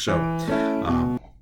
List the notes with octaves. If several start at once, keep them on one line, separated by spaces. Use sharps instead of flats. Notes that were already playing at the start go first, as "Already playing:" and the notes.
E3
A3 C#4 E4
B2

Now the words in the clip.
So um,